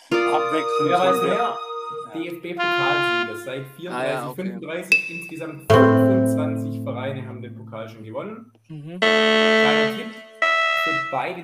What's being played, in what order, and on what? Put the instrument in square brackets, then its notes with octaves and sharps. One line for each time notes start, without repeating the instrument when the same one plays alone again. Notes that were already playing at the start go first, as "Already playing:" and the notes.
[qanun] F4 D5 [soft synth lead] A#4 [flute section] D#6
[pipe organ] F4
[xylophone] E7
[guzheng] A2 C4
[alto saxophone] A3
E5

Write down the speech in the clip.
Abwechselnd. Wer weiß wer? DFB-Pokalsieger seit 34, Ah ja, okay. 35. Insgesamt 25 Vereine haben den Pokal schon gewonnen. Mhm. Kleiner Tipp: Für beide,